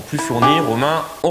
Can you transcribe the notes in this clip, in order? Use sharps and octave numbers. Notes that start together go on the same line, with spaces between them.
E4
D4 G4 G#4